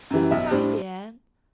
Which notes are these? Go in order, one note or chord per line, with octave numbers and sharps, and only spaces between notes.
F#2 E3 G3
B1 E5
A2 G3 D4 C5